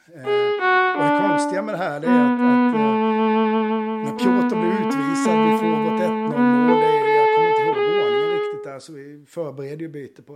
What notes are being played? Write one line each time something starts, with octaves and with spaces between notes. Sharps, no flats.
G#4
F#4
D4
B3
B3
A3
B3
A3
C#4
A3
A3
B3
A4
A4
G#4